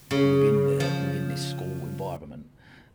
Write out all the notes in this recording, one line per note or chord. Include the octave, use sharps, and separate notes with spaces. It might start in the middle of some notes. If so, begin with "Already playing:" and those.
C#3
F3